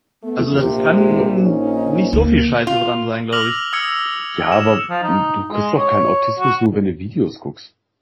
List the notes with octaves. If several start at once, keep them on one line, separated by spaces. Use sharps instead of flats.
A3 B3
A#1 C3 G4
G4
C#4 D#4
D2 A#3
F4
D6 E6 F6 A#6 F7 F#7
D#6 E6 G#6 C#7 F#7
E7
F3
D#4
G#3
C#5
F#4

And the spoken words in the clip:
Also Das das kann nicht so viel Scheiße dran sein, glaube ich. Ja, aber du kriegst doch keinen Autismus nur, wenn du Videos guckst.